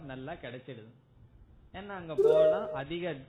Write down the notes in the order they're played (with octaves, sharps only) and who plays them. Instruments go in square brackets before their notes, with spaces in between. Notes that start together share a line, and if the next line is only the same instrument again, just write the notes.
[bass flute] G4
A4
A#4
D#5